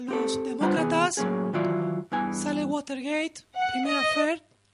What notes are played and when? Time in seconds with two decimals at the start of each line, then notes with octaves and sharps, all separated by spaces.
0.08 C4 G4 A4
0.61 G3 D4 F4 B4 C5 F#5
0.76 C3 E3 B3 G#4
1.17 A2 F#3 A#3 C#4 G#4
1.53 D#3 E3 F#3 E4 F4 D5
2.12 E2 G2 E3 G#5
3.53 F#5
3.85 D#5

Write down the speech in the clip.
los demócratas. Mm, Sale Watergate. Primera affair